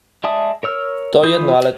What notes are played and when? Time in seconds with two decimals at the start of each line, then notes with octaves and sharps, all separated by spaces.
0.24 G#3 D5 E5 A5 D#6
0.63 A#4 C#5 E6 F6
1.23 E3 F4 D#6 G6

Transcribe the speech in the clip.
To jedno, ale to...